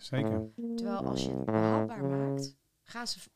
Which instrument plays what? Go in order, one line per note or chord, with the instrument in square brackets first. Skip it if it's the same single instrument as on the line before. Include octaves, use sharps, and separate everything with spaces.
[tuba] A2
A#3
C2
A2
C#3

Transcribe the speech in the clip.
Zeker. Terwijl als je het behapbaar maakt, gaan ze,